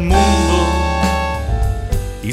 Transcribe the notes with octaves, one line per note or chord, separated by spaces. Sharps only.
E2 G#3 C#5 G5 A5